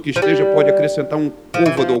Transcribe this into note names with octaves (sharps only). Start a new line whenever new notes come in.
F3
G3
F3
E3
F3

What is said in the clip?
que esteja, pode acrescentar um côvado ao